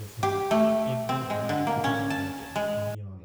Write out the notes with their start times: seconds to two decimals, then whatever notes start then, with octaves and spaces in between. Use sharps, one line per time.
0.23 G4
0.51 A3
1.09 C4
1.30 G#3
1.49 D3
1.67 A#3
1.84 C#4
2.10 A5
2.56 G#3